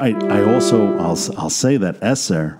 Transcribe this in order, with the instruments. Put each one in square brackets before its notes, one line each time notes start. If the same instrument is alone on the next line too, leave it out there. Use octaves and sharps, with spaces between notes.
[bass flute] G3 [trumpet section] E4 [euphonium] F4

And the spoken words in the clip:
I, I also I'll I'll say that Esser,